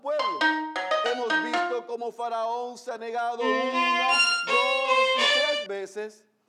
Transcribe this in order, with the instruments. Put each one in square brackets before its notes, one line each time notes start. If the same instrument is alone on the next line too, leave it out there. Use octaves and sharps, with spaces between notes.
[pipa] C6
D#4
F#3
D#5
F#5
D#4
F4
[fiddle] C4
F4
F6
C#5
C5
D5